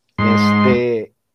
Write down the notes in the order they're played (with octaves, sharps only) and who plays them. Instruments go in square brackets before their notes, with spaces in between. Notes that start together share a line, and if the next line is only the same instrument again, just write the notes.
[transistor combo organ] G#2 C6